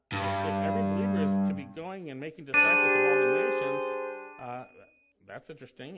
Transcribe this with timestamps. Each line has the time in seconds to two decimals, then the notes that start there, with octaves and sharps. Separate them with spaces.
0.13 G2
2.54 G3 D4 G4 G#4 C5 D#7